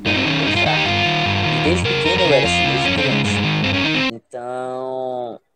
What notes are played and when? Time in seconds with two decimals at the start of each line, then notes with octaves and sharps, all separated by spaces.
0.06 G2 D#4
0.17 C4
0.26 D#3 C#4
0.46 G2 D#4
0.56 F4
0.66 D#3 D#4
0.77 G4
0.85 G2 F4
1.06 D#3
1.26 G2
1.45 D#3
1.65 F2
1.85 C#3 A#4
2.05 F2 A#4
2.18 A#4
2.25 C#3
2.31 G#4
2.45 F2 F4
2.65 C#3
2.84 F2 C#4
2.98 C4
3.05 C#3
3.11 G#3
3.24 G2 G#3
3.44 D#3
3.64 G2 C4
3.74 C#4
3.84 D#3 D#4
3.94 C4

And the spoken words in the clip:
bem, bem fraca. E desde pequeno eu era assim, desde criança. Então,